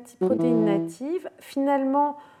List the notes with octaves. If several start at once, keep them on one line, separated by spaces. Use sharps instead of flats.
F#3
A2
E3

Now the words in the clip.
protéines natives, finalement